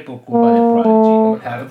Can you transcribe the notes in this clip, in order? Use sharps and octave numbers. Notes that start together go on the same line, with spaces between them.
A#3
A3